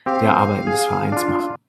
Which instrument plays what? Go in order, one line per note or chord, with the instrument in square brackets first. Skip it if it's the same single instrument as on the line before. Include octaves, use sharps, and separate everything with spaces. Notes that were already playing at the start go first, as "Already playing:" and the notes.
[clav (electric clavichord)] C4 G4 [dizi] F5
[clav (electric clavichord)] G#4
D4 F4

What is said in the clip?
der Arbeiten des Vereins machen.